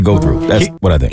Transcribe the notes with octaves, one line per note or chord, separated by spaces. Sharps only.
D#3
E3
E3